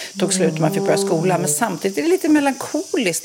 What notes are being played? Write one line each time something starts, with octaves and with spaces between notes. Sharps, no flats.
G3
F#3
D#3
G3
D#3
D3